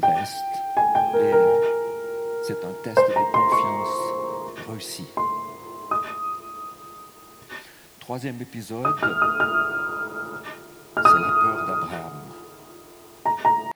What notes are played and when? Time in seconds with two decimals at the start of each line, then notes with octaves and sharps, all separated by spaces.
0.03 G5
0.77 G#5
0.95 G5
1.13 A#4
1.32 A#4
2.97 C5
3.16 A#5
3.34 C6
3.52 C#6
5.17 C6
5.91 D#6
8.85 D#6
9.03 F6
9.22 D#6
9.40 F6
10.97 F6
11.05 D#6
13.25 A#5
13.45 A#5